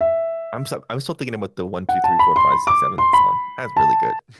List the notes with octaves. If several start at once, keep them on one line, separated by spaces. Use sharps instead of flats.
E5
F#5
A5
B5
C6
B5
D6
C6
B5
A5